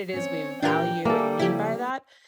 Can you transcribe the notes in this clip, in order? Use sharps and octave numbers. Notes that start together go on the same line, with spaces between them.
C4 C#4 C#5
A#2 E3 D4 F4 G4 A#4 G5
G3 A#3 F#4 G#4 A4 E5
C#3 F3 C4 E4 G4